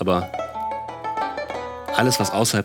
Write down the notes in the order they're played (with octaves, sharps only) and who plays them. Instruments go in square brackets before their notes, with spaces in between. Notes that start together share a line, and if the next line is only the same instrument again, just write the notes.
[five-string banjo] C#4 F#5
F#5
E5
A3
C#5
E3 B4
A4
A4
C#4 G4
D5
C#5
B3 B4
D4 C#5
G3